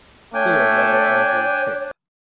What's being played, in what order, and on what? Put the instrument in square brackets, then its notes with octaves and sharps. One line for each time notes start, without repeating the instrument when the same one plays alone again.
[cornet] A3 [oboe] D4 [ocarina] C#5 [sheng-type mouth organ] G5 G#5